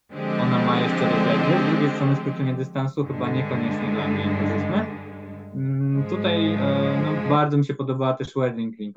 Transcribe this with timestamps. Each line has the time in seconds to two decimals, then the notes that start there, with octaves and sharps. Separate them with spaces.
0.13 D3 F3 G#3 C4 G4
3.03 G2 D3 G#3
5.93 G#2 F3 G#3